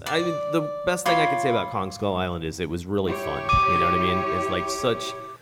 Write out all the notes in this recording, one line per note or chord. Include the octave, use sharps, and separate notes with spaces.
D5
F4 C#5 B5 D6
E4 G4 C#5
D6 D#7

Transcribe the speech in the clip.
I mean, the best thing I could say about Kong Skull Island is it was really fun. You know what I mean? It's like such,